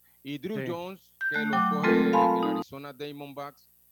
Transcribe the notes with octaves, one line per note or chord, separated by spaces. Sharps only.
G6
A3 F#6
F#3 G5 D6
G#3 A3 C4 F4 A4 A#4
F5 G#5 A5 B5 C6
D#4